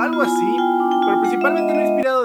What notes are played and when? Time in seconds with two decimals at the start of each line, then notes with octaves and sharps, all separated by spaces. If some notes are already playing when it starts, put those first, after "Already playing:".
Already playing: B3 E4
0.13 F4
0.25 G#5
0.36 F4
0.58 F4 G5
0.80 D4
0.91 G5
1.02 F4
1.24 G#3 F#5
1.41 E5
1.47 B3
1.58 D#5
1.69 G#3
1.75 D#5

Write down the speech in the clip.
algo así. Pero principalmente no inspirado